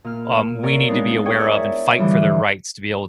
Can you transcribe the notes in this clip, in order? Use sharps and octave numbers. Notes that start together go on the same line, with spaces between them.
A#2 F6
A4 A#4 C#5 D5 F5
G#3 B3 C4 D4 D#4
G#4 C#5 G5
E4 A#4 C#5 D5
A2 D3 E3 F3 G3